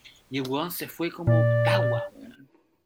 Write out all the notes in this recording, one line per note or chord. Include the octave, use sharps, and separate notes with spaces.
A#2 D5